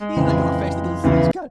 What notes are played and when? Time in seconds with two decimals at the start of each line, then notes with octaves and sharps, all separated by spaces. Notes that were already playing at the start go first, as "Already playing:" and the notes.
Already playing: G#3
0.16 F2 C#3 E3
1.04 E2 C#3 E3